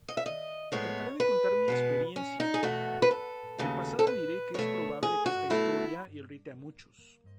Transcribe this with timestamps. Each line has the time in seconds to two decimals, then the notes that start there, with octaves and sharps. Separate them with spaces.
0.08 D#5
0.17 E5
0.26 D#5
0.72 A2 G#3 B3 C#5
1.20 B4
1.68 B2 G#3 B3
2.16 C#4
2.40 D#4
2.54 G#4
2.63 E2 B2 A3 F#4
3.02 B4
3.11 A4
3.58 D#2 C#3 F#3 A3
3.99 A4
4.07 B4
4.54 B2 A3 C#5
5.03 G#4
5.26 F#4
5.50 B2 F#3 A3 E4